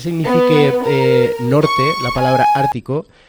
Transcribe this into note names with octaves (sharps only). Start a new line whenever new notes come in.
B3
A#4
C#6
G#5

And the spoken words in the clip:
signifique eh, norte, la palabra Ártico,